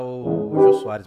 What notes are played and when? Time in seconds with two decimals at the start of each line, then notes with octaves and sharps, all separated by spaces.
0.23 E2 C#3 E3 G#3 B3
0.51 D#3 G3 C#4 G4 B4